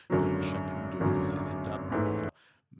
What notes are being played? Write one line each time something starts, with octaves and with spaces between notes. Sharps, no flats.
G#1 F#2 D3 F#3
G#1 F#2 D3 F#3
A1 G#2 E3 A3 E4